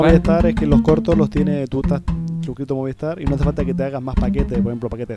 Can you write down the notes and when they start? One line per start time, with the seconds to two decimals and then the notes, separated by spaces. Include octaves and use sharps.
0.09 F3
0.25 G3
0.40 A3
0.57 A3
0.72 A#3
0.88 A3
1.11 G#3
1.37 F#3
1.84 F3
2.08 E3
3.26 D#3
3.42 E3
3.59 F3
4.17 G#3
4.23 G3
4.39 G#3
4.54 G3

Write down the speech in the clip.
Movistar es que los cortos los tiene, tú estás suscrito a Movistar y no hace falta que te hagas más paquetes, por ejemplo, paquete